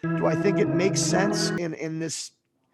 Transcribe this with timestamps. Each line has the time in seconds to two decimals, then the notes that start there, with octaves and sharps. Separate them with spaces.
0.04 E3 E4
0.25 E3
0.46 E3 E4
0.61 D#4
0.67 C#3
0.75 E4
0.89 E3
1.03 D#4
1.09 G#3
1.16 E4
1.30 E3 F#4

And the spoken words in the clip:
Do I think it makes sense in in this